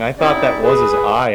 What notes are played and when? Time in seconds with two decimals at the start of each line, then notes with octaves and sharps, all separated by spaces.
0.18 C4 C#4 D#4 E4 G4 D5
0.62 G#4 B4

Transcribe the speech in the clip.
I thought that was his eye.